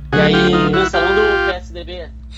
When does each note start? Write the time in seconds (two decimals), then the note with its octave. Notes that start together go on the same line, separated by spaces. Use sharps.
0.12 D3 F#3 A3 F#4 G#4
0.33 F4 G4
0.53 D#4 F4
0.73 E4 F#4
0.93 F4 G4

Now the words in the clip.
E aí... O mensalão do PSDB.